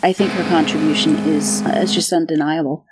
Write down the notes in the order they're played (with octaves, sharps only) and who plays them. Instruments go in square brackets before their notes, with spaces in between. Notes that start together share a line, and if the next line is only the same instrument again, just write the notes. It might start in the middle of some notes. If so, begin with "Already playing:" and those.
[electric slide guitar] G#3 A3 B3 C4